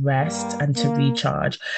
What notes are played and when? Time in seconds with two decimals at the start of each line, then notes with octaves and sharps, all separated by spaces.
0.21 G2 G3 A#3
0.75 A#3